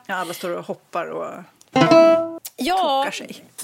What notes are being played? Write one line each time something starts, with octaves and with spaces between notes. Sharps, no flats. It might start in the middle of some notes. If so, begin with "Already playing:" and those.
C4
E3
A#3
E4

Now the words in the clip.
ja alla står och hoppar och ja, sig.